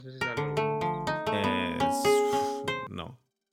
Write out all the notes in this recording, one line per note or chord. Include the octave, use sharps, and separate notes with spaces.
A#4
D3
A3
F3
D#4
A3
B3
C#4
G#4
C#4
C5